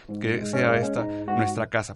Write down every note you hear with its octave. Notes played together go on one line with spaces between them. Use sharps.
G#2
G#3
C#4
G#3 A#3
C#4
G#2 D#4
G#2 F#4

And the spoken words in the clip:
que sea esta nuestra casa.